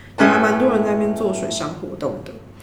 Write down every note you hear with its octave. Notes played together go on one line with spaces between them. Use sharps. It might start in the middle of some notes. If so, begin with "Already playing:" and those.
A2 A3 C#4 B4 A5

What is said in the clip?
也还蛮多人在那边做水上活动的。